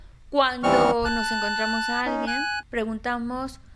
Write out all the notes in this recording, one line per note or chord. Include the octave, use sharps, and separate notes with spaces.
D#2 E3 G3 C4 C#6 F6
A5 F#6
C#4 D#4
G#5 F#6